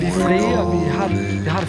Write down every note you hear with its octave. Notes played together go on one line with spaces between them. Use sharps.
F#3 F4